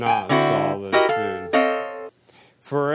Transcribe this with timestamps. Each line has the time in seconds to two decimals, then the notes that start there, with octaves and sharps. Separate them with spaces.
0.06 G5 G#5
0.29 D3 C4 E4 F#4
0.92 E4 F#4 G4 A#4 D#5
1.09 A4 F5
1.53 C4 A4 C#5 D#5 F5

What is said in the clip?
not solid food. For